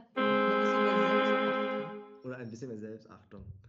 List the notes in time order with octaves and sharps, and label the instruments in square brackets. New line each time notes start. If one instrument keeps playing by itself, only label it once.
[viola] G#3 [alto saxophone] C4